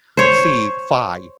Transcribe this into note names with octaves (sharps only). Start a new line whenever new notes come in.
C5 C#5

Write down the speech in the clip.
สี่ฝ่าย